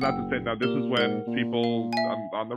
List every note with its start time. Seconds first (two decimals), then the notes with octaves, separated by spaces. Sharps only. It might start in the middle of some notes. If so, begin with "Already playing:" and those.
0.01 F#1 F#5 G5 E6
0.63 A#2 G4 A#4
0.97 G#2 A#4 F#5
1.27 A#2
1.64 F5
1.93 E5 G#5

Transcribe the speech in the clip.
not to say now. This is when people on, on the